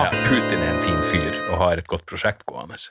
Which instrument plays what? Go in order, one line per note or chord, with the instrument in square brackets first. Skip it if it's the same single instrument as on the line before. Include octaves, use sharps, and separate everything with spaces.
[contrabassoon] D2 [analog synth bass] A2 [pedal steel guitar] B4 C5 F5 [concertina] D#5 D#6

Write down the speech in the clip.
eh, Putin er en fin fyr og har et godt prosjekt gående.